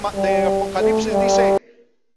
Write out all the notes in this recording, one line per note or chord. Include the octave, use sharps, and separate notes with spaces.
G3
A3
G3